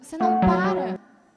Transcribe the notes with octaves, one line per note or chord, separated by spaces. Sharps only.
A3 F#5
F#3
F#3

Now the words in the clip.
Você não para.